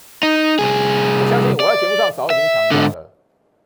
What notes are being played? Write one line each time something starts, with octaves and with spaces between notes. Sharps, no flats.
D#4
C2 G#4
D5
E5
G#2 D3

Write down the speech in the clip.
我相信我在节目上早已经强调了，